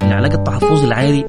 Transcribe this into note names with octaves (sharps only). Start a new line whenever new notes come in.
G2
G#4
A3